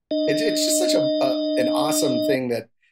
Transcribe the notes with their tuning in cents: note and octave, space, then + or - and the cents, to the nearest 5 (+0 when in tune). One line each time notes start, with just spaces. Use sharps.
D4 +40 D#5 +0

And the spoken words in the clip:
It, it's just such a, a an awesome thing that